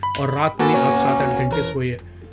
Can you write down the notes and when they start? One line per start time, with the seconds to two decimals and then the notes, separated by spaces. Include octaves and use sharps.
0.03 B5
0.59 A#3 B3 F#4 A4 G#5
0.74 B2 C#4 C#5
1.51 E3 A#4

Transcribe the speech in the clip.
और रात में आप सात आठ घंटे सोए